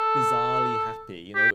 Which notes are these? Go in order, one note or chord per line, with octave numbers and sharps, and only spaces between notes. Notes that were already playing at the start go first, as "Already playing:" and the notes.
Already playing: A4
G4